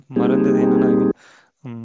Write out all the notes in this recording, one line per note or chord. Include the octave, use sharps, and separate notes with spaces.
G3 A#3 C4 D#4 G4 G#4